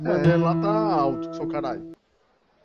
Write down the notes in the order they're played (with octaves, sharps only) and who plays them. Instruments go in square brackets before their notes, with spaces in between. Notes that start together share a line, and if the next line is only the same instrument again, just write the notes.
[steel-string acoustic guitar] E3 [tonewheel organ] E4